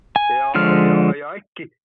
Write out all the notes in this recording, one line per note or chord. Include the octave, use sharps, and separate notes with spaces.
G#5
D3 F3 G#3 F6